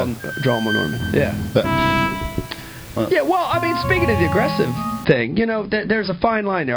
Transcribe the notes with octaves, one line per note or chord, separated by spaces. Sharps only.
G6
F1 E2 G#2
C#2 G2 C3 E4
A#2 C4 F4
A#1 F2 B2 C#5
F2 G#2 B2 C#4
E3 G#3
A3 A#3 D#5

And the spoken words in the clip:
on, draw him on Norman. Yeah. That- Yeah, well, I mean, speaking of the aggressive thing, you know, there, there's a fine line there.